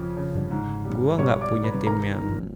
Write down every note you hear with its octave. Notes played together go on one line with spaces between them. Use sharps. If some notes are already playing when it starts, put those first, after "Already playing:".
Already playing: F2 C#3 F3
C#3
G#2
G3
G3 C#5 C#6
D5 D6
D#3
B4 B5
D#3 A#4 A#5
D#3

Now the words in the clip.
gue nggak punya tim yang